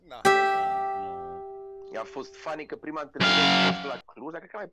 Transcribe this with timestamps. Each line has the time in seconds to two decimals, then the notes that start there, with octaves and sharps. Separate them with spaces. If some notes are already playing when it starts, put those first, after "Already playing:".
0.25 G4 E5
3.21 F#2 F5